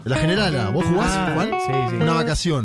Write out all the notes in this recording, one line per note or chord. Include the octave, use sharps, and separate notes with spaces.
D#4
D2
F#3
E3
D#3
D#3
D#3
A3
F#4
F#4
F3
A#3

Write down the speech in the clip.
La generala. ¿Vos jugás, Ah, Juan? sí, sí. Una vacación.